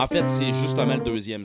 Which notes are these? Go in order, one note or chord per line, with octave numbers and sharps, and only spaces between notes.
D4
C3 C4
D3 A#3
A#3